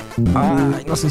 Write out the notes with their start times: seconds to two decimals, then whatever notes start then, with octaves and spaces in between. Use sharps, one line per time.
0.18 A#2
0.26 F2
0.34 C3
0.42 G2
0.50 C#3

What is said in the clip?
Ay, no sé,